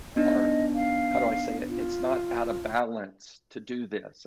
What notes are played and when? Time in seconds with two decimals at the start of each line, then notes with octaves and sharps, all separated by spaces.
0.16 B3 D4 D#4 D#5
0.75 F5
1.69 F4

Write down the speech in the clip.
our how do I say it? It's not out of balance to do this.